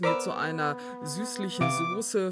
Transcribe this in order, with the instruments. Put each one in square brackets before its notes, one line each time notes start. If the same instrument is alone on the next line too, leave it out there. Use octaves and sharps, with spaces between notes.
[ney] B3 [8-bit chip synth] A#4 D6 E6 [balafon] C5 D5 B5
[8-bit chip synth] C3 [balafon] E5 F5 [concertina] D6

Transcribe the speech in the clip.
mit so einer süßlichen Soße